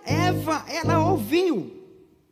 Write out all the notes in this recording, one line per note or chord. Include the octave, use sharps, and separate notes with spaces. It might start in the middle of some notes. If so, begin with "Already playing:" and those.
G#1 G#2 D#3
G#1 G#2 D#3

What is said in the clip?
Eva, ela ouviu.